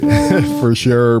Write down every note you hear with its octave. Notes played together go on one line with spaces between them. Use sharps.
D4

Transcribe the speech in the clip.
Yeah. for sure.